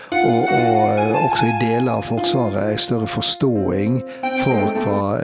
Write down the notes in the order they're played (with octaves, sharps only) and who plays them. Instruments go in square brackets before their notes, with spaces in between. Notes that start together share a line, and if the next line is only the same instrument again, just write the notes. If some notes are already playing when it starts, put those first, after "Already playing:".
[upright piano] F4 [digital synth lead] F#5
[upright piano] F#4 [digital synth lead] F#5
[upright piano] F4
[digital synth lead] G#5
A5
G#5
[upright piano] F4
C4
[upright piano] C4 [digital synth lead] G5
[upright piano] G#3
A3
A3